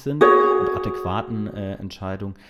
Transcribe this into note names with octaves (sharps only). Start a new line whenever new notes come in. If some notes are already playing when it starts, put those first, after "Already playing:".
F#4 G#4 C#5